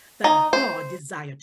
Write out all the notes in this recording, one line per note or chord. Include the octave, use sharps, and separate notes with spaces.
D#4
C5